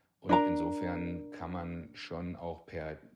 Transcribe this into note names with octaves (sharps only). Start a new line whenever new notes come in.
D4 A#4 A#5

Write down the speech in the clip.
Und insofern kann man schon auch per